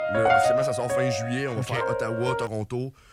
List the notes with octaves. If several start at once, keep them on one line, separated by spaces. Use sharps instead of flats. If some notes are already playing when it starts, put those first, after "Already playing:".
Already playing: D#5 F5
C#5
F#5
F5
D#5
C#5
A#4
C5
A#4